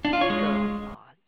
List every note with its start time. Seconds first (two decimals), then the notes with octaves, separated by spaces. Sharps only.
0.05 D4
0.13 F4
0.21 C#5
0.30 G#3